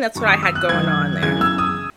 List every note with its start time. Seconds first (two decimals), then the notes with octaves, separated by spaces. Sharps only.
0.15 F#2 D#3 F#3 C#6
0.29 D#6
0.43 E6
0.55 F#6
0.69 F#2 D#3 F#3 G#6
1.22 F#2 C#3 E3 G#6
1.41 E6
1.58 D#6